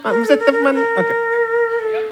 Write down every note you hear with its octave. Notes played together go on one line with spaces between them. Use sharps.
A#4
A4
A#4
A#4
B4
A#4
A4